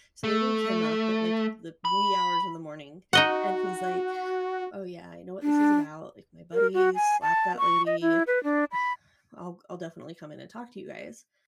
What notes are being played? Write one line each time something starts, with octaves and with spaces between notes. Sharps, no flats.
A3
B5
D#4 F#4 D#5 F#5
D4
A#4
F#4
G#5
A5
C#6
D#5
E4
B4
D4
B5